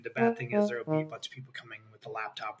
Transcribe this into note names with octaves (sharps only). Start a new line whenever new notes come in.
A#3
G#3
D#3